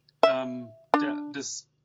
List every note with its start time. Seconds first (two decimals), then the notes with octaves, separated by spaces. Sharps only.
0.23 E5
0.94 D4